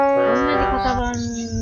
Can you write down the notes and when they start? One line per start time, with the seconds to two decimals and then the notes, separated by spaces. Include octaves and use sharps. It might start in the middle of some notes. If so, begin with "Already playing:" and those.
Already playing: C#4
0.17 B2
0.52 G3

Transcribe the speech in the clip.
同じ型番